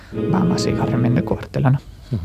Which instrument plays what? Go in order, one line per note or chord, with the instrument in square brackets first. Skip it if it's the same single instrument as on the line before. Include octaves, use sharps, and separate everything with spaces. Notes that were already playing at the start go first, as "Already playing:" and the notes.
[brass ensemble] B1 [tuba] A2 [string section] G#3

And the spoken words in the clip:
ba 16. mendeko artelana.